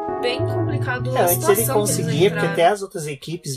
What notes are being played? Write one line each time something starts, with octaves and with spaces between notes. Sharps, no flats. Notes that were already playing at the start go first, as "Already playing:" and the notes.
Already playing: E4 G#4
C#4 F#4
F#4
E4
A2
F#4
E4
B2 F#4
B2
G#4
B2 F#4
E4
B2
D4
E3 E4
E3 C#4
B3
C#4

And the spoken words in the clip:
bem complicado É, a antes ele situação que eles conseguia, porque até as outras equipes